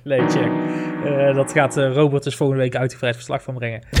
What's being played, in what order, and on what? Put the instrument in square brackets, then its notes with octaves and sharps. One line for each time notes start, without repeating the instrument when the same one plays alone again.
[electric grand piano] D#3 E3 F#3 B3 D4 D#4